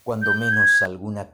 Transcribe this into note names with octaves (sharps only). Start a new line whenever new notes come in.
G6
G#6